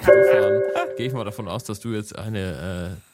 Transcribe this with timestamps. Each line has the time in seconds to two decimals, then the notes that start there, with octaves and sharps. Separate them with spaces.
0.08 G4 C5 D5